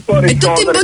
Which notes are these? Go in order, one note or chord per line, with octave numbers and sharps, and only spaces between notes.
C#2